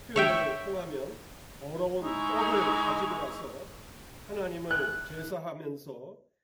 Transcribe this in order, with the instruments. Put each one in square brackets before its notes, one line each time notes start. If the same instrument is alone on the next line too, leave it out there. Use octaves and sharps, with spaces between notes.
[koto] C#5 E5 G5
[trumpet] G#3 [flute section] D#4 E4 C#6
[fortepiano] F#6